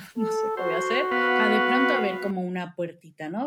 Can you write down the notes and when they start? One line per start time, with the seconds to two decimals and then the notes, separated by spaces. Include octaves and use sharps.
0.18 A4
0.57 F#4 C5
1.11 B3 B4 F5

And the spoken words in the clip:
no sé qué voy a hacer, a de pronto ver como una puertita, ¿no?